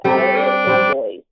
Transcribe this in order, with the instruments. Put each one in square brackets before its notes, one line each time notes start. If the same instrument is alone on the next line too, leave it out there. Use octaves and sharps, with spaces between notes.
[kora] G3 C4 G4 [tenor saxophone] A3
[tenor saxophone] D4
[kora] G3 C4 G4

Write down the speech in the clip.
out of those employees.